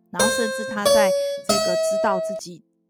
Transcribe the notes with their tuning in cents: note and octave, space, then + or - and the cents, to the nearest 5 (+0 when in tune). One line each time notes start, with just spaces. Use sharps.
C5 +10
C#5 +30
E5 -40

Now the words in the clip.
然后甚至他在这个知道自己